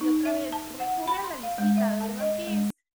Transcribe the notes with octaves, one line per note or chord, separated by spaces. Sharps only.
D#4
E5
A5
F#5
B5
C6
F5
G#3
E5
A5
D#5
G#3